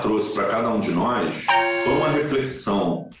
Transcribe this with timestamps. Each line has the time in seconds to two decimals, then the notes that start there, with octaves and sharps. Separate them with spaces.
1.48 F4 C#5 G5 A#5 G6